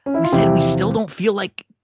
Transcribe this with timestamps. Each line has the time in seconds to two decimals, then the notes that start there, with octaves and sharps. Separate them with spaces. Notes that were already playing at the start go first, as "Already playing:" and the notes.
0.06 C#4
0.14 E4
0.24 F4
0.32 E2 C3 F3 E4 G4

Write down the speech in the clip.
we said we still don't feel like